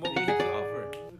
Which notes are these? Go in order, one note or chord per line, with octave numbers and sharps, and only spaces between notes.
A#5
F#5
G#4
D5